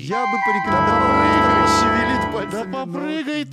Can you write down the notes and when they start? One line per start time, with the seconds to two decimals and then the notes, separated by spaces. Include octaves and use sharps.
0.12 G5 C6
0.42 B5
0.66 D2 G2 E4 B5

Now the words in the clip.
Я бы порекомендовал да попрыгай, просто пошевелить пальцами. Да попрыгай ног.